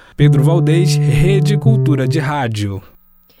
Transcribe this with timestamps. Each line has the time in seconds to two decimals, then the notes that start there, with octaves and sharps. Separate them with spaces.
0.21 D3
1.65 C3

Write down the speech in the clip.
Pedro Valdez, Rede Cultura de Rádio.